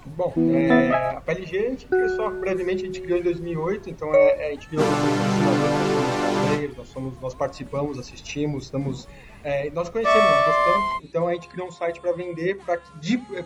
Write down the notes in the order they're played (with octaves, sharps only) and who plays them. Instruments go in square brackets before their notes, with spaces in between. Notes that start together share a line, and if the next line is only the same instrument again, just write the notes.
[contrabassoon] E3 [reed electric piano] B3
[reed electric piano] B3 E5 A6
D#5 E5 G#5
[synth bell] F#4
C#5
[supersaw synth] B2 D3 G3 D4 F4 A4
[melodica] D5 [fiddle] E5 C#6
[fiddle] C6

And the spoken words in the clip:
Bom, é, a PLG, a gente, só brevemente, a gente criou em 2008, então é, é, a gente criou, nós somos colecionadores, nós somos cosplayers, nós, somos, nós participamos, assistimos, estamos, é, nós conhecemos, nós gostamos, então a gente criou um site para vender, para